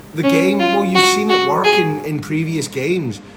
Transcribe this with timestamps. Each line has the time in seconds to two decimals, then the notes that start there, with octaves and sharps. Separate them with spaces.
0.23 C#4
0.59 F4
0.94 F#4
1.30 F#4
1.64 G#4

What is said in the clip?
The game well you've seen it work in, in previous games